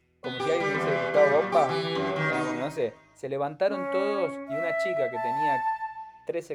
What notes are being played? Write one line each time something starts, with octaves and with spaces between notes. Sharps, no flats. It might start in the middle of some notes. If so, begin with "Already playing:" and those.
B3
G4
G3
E2
G3
A#2
G4
E3
F#2
D#3
D#4
C#4
E5
A5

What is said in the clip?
como si alguien hubiese gritado bomba, digamos, no sé, se levantaron todos y una chica que tenía 13,